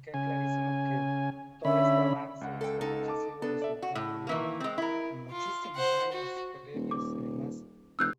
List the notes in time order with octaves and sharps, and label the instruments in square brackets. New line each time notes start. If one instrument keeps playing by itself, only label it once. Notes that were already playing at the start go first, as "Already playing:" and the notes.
[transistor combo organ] C#3 G#5
[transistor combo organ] D3 C#4 B5 [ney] E5
[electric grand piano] C#2 F#5
[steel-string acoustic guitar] A4 G5
D#4 A4
[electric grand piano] A5 D6
[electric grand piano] B3 D4 [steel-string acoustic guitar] A4
[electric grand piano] D5 E5
[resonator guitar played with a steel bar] F#4
A2
D#3 E3 A#3
G#3 C4
E4 A#4
[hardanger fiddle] F4
C5 F#5
F#4
[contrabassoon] D#1
[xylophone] D6
[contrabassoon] F1 [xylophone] E6 F#6 G6